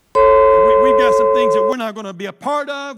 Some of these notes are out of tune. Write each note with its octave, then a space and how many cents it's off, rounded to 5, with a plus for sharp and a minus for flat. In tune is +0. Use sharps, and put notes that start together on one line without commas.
A4 -5 C#5 -25 C6 -30